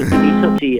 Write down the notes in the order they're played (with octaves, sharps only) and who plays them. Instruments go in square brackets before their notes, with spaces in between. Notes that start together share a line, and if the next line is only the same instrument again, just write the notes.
[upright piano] G#2 F3 G#3 C4